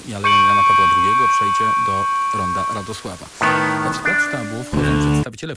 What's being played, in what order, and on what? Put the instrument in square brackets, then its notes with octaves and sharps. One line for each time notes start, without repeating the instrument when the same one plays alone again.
[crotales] C#6 G6 C#7 D7 F#7
[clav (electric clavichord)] A2 D#3 B3
D4
[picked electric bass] D2 D3